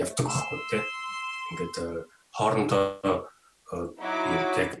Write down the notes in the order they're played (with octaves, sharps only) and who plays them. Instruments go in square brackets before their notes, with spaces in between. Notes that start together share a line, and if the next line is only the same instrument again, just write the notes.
[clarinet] A3
[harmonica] C6 [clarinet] E6
[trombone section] F#3 [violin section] D#4 E4 D6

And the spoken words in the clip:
явдаг байхгүй тий. Ингээд э, хоорондоо э, юу яг